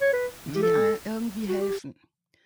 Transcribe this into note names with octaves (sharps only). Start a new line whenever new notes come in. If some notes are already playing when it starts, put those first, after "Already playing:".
C#5
B4
G4
A4
F#4
G4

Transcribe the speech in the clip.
die ein- irgendwie helfen.